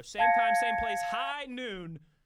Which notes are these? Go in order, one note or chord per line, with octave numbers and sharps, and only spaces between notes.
F5 A5 G#6 A#6 C#7